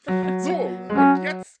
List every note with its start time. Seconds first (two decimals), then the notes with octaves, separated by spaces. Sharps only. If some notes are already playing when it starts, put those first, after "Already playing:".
0.08 F#3
0.23 F#3
0.90 G#3
0.95 F#3 C#4